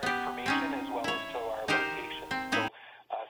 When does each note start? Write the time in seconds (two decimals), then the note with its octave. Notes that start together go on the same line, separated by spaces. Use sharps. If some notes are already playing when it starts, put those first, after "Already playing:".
0.03 B3 G4
0.46 C4 C#4 D#4
1.04 E4 C#5
1.68 D#4 G4 A#4 C5
2.31 C4
2.52 A2 D#4 E4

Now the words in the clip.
information as well as to our locations.